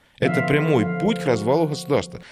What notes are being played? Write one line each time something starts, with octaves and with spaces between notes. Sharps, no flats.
D3 F3 B3 F4 E5 F5
F3 F5
F#4